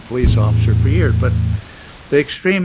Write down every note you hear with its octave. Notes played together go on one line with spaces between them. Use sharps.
E2 A2